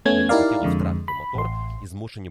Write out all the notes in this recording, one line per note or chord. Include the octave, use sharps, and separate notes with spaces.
A3 B3 C#4 G#6
D#4 E4 G4 A#4 D5 F5
F2 D3 G#3
B5
A1 C6